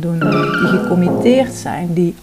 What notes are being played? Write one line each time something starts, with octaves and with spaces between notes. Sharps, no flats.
D3 F3 G#3 E6
D6
E6
F6
B2 G#3 B3
A2 F3 G#3 C4